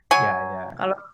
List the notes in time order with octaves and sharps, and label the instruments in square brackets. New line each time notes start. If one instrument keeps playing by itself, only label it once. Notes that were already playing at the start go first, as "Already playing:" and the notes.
[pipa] F#3 G#5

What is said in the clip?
Ya, ya.